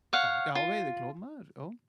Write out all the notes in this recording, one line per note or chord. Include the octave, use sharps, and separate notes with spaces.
C#5 F5 F#5
F4